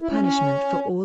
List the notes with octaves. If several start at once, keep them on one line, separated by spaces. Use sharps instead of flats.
E4
C#4
C#4